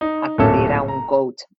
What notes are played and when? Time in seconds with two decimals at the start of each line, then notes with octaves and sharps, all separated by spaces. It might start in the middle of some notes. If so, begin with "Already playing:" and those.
0.01 D#4
0.38 D1 A#2 A3 C#4 A4 E6
0.88 A#5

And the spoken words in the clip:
acudir a un coach.